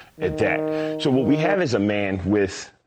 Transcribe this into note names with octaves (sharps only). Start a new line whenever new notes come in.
D#3
D#3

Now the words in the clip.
at that. So what we have is a man with